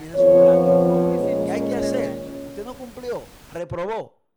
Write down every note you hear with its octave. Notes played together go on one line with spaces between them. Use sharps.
F2 F3 B3 C#5
C#5
A#2 G#3 C#4